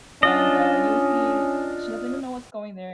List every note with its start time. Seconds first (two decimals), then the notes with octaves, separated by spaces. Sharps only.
0.23 C#4 D4 F4 D#5